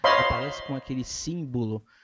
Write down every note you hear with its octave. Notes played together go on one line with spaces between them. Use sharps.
C5 C#5 D#5 F5 B5 C6